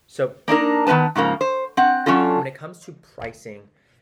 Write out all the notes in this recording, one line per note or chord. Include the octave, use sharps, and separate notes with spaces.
A#3 D4 D#4 A#4
D#3 B3 C#4 B4 A5
G#2 C#3 F3 A#3
C5
C4 F#5
F#3 C#4 D4 F4 A4